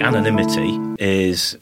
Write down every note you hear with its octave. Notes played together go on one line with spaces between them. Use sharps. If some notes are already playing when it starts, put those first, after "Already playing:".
Already playing: D3
A3
E4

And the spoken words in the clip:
anonymity is